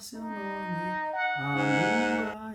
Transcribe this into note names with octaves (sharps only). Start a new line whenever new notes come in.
D#4
F#5
G#2